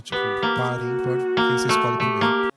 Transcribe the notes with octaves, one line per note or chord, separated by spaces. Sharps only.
B3 G4
A#3
F#4
A#3
A3
A3 G4
A#3